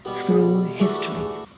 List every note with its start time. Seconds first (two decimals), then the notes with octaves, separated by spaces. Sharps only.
0.05 B2 G3 B3 G4
0.30 G#4
0.55 G4
0.79 E3 A3 D4 F#4 G#4 A4
0.98 G4
1.17 G#4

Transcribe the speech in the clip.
through history.